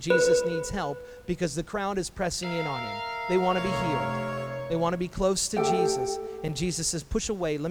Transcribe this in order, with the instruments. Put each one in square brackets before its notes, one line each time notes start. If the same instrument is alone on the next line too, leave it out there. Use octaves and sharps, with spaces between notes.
[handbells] B4
[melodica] A#4 E5 [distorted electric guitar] F5
[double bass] F1 [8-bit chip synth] C#5
[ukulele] G4 A4 G5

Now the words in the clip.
Jesus needs help because the crowd is pressing in on him. They want to be healed, they want to be close to Jesus. And Jesus says, Push away. Let